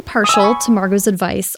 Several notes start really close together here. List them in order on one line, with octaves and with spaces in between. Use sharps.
D#6 E6 G#5 B5 C#6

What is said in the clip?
partial to Margot's advice